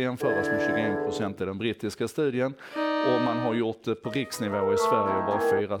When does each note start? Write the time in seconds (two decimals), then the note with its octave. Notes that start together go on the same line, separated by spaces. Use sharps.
0.22 E2 D3 E4 D5 G#6
2.72 D#4 D5
4.05 D#5
4.33 B4
4.48 A#4 E5
4.77 A3 E5
5.06 C4 D#4 E4
5.31 D#3 E3 B3 G#4